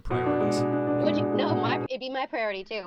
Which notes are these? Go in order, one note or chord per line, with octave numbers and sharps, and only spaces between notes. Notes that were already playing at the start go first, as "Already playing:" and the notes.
B2
D4
G#3
B2
D4
D4
G#3
B2
G#3
B2
B2